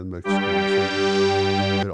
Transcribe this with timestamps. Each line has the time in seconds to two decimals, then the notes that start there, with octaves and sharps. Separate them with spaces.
0.24 G2 G3 G4 G5